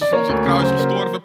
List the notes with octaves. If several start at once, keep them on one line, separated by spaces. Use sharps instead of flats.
D5
A#3 C#5
D2
C#3
F#3 C5
A#3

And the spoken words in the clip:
is voor ons aan het kruis gestorven.